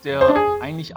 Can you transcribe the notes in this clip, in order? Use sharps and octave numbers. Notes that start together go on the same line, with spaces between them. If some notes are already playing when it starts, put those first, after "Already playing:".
C5
D4
G#4